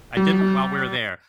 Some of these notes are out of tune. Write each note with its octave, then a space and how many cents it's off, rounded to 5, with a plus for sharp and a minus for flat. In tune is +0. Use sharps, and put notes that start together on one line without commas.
G3 -45